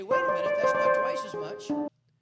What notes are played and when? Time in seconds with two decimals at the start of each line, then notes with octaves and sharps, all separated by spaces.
0.11 C5
0.28 D5
0.46 D5
0.64 C5
0.75 D5
0.85 C5
1.34 G#4
1.70 D4